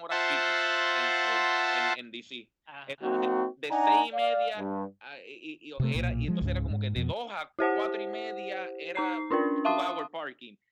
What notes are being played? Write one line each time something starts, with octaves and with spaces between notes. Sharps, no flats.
F4 C5 E5 F#5 A5
F#3 A#3 C4 D#4 F#4
D4 D#4 D5 F#5 G#5 A#5
D5 F5
G2
C3 A3
B1 A#2
F3 G#3
C#2 G#2 C#3
G#2
F2 B2
E4 G4 C5 F#5
D#4 A#5 C7
C#4 D4 F4 A#4
E5 F5 A5 C6 D#6